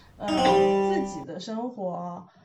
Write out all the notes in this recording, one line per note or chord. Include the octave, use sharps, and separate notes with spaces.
D#4
C4
G3